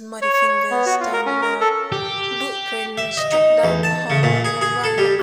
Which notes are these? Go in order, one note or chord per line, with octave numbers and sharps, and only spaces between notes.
C#5
C#5
C#5
B3
F#4
F4
A#4
C#4
A#4
A4
G4
E5
D#5
D#4
E2
A5
C#3
A#2
G#4
G#4
A4
G3